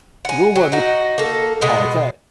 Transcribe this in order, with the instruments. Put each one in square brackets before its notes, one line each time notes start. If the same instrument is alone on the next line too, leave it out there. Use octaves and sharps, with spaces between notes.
[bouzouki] F#5 G#5
F#3
D#4 F#4
A#3 A4
B2 G#3 B3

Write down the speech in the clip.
如果你跑在